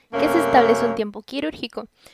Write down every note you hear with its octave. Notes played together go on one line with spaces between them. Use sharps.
F#2 C3 A3 A#3 C#4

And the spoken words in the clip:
que se establece un tiempo quirúrgico.